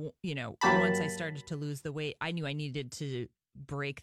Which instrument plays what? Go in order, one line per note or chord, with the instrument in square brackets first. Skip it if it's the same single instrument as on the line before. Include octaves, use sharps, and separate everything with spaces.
[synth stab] G2 F#3 A#3 G4 A5 B5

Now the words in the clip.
you know once i started to lose the weight i knew i needed to break